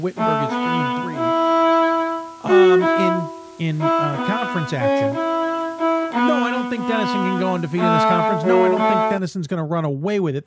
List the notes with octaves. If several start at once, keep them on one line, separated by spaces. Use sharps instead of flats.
A3
B3
E4
F#4
E4
E4
B3
C#4
E4
E4
B3
B3
A3
F#3
A3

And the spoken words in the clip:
Wittenberg is three and three. Um, in in uh, conference action. No, I don't think Denison can go undefeated in this conference. No, I don't think Denison's going to run away with it.